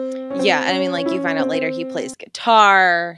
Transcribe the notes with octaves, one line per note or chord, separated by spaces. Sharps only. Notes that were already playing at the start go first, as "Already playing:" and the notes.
Already playing: C4
C#4
C4
C#4
C#4
E4
C#4
C#4
C4
C4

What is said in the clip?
yeah, I mean, like you find out later he plays guitar.